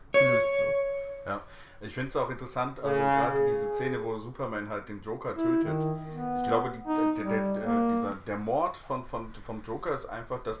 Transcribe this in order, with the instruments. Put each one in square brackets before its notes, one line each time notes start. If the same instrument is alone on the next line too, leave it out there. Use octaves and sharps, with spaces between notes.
[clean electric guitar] C#5
[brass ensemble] C#3
G#4
[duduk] E4
D#3
B3
D#4
G3
A#3